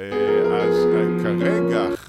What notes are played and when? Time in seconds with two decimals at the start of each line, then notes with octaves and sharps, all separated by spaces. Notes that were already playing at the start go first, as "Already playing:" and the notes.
0.11 B3 G#4
0.27 F3 A#4
0.43 F3 A#4
0.60 B3 G#4
0.76 B3
0.92 F3
1.08 F3
1.24 F3
1.41 C#4
1.57 A#3
1.73 F3